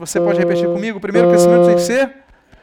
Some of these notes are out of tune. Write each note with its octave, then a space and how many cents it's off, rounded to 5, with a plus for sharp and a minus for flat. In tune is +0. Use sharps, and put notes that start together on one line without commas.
F3 -25
F3 +0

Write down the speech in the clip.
Você pode repetir comigo? O primeiro crescimento tem que ser?